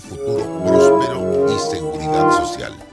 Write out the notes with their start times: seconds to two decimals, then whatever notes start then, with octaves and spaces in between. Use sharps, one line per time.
0.09 C#3
0.27 E3
0.46 F#2
0.64 C#3 E4
0.75 F4
0.83 F#2 E4
1.01 F#2
1.20 C#3
1.38 D#3 F4
1.57 D#3
1.76 D#3
1.94 D#3
2.12 G2 F4